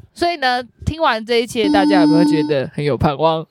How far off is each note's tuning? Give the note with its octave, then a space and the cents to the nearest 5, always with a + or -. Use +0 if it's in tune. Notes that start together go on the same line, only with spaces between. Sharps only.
D4 +25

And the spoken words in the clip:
所以呢，听完这一切，大家有没有觉得很有盼望？